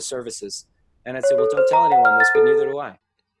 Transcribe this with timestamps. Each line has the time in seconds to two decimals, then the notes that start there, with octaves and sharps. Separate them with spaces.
1.23 C#5
1.38 A4
1.57 C5
1.73 A#5
1.92 F#5
2.05 F6
2.20 A6
2.35 A4